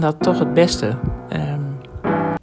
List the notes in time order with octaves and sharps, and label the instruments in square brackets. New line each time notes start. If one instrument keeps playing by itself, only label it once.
[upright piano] B1 B2 G3 B3 F4
A1 G2 E3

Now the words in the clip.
dat toch het beste. Um,